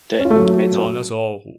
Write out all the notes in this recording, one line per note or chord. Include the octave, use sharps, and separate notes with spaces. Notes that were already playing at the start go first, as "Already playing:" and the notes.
C#4
F4
A3
F#3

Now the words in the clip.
对，没错。然后那时候